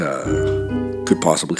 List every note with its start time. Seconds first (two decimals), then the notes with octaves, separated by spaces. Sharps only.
0.25 C2 G2 D3 D#4 G4 F#6
0.69 B3 G#4 B4
1.08 G#5 A#5